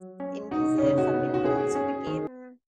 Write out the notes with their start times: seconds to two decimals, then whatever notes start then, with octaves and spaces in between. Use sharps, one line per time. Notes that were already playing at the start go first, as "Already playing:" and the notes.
Already playing: F#3
0.20 C#4
0.51 D#4 F#4
0.78 C#3 C#4
0.89 D#4
0.98 F#4
1.14 B3
1.34 F#4
1.44 C#4 G#4
1.75 C#4
2.07 D#3